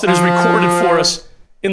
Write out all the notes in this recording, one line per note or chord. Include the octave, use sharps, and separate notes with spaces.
F3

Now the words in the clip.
that is recorded for us in